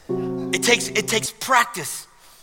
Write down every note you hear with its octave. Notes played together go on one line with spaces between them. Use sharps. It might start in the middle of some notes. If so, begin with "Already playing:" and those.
C3 F#3 F#4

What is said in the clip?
It takes, it takes practice.